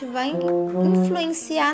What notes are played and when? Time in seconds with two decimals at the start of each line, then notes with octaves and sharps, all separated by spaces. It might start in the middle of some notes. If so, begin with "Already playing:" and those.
0.33 F3
0.73 F#3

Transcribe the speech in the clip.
vai influenciar